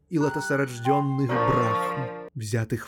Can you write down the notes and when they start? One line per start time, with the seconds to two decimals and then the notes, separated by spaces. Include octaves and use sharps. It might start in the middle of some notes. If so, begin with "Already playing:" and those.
0.21 G4 A#5 F#6
0.85 G5 C6
1.29 F3 D4 A#4 D5 A#5 C#6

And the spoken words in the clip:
и лотосорожденных брахм, взятых